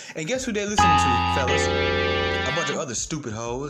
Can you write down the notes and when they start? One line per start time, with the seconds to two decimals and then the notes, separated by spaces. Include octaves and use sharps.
0.78 F2 G#5 A5 B5 D#6
1.48 D2 G3